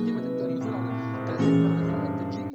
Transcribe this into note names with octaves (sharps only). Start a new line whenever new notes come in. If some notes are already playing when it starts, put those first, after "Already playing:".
Already playing: B2 F#3 A#3 D#4 G#4 B4
C3
C3
A2
A#2
A2
G#2
B2
A#2 E3 A3 C#4 F4 G#4
G#2
F#2
G2